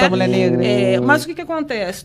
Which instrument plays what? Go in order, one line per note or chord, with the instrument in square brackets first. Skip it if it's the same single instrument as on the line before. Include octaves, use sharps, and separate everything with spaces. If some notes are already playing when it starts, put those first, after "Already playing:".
[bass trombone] B2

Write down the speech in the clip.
da mulher negra. É, mas o que, que acontece?